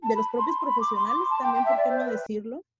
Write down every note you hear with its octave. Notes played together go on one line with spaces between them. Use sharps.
A5
B5
C6
C6
B5
D6
C6
D6
C6
A5
G5
G5
E5
D5
C5
B4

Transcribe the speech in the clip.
de los propios profesionales también, ¿por qué no decirlo?